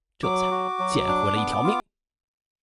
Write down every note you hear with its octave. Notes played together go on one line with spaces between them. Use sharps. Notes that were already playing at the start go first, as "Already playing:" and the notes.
F#3 D6
F#4
F#3
D4
B3
F4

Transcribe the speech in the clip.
这才捡回了一条命。